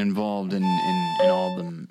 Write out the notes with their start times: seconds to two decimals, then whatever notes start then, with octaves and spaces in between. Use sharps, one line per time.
0.63 A5
1.19 C#5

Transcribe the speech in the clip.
involved in in in all of them